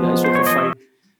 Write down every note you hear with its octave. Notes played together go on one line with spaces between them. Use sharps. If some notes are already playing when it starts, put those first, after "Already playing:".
Already playing: F3 G#3 B3
C5
C#5
D#5
E5